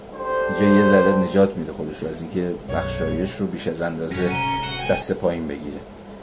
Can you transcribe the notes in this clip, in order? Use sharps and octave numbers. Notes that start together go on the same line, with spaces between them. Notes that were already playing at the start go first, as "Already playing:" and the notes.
D4 G4 A4 C5
B1 F#2 C#5
G#2 F#3 C#4 F#4 G#5 A#6
D1 C3 A#5 D#7 G7
F#4 F#5 E7
G5 G#5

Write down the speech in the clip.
اینجا یه ذره نجات میده خودش رو از اینکه بخشایش رو بیش از اندازه دست پایین بگیره.